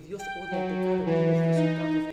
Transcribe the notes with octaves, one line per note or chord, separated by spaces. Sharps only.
G5
F#3
E3
D#4